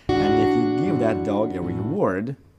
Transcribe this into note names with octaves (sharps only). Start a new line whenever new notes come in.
G#2 E3 D4 F#4
G#2 E3
A2 E3